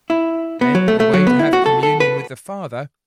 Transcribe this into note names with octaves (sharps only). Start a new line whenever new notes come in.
E4
B3
F#3
A3
A3
F#3
B3
E4
F#4
A4
A4
B4